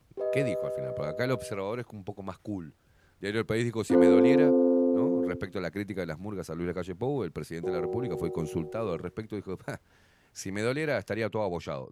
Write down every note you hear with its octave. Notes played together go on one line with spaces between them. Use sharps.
G4 B4 D#5
C4 F4 A4 C5
F#4 A#4 D5 G5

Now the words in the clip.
¿qué dijo al final? Porque acá el observador es un poco más cool. Diario El País dijo: si me doliera, ¿no? Respecto a la crítica de las murgas a Luis Lacalle Pou, el presidente de la República fue consultado al respecto y dijo: "Ja, si me doliera, estaría todo abollado.